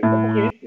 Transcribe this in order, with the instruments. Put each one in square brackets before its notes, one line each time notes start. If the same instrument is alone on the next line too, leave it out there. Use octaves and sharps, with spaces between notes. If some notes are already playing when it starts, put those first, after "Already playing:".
[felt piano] A2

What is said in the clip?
Isso é burrice.